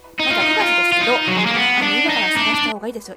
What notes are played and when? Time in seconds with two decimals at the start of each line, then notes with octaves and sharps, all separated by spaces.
0.19 D#4
0.30 F4
0.41 D#4
0.60 F4
0.92 F4
1.01 D#4
1.27 F#3
1.36 G#3
1.46 A#3
1.55 B3
1.83 D4
2.09 D#4
2.37 D4
2.54 D4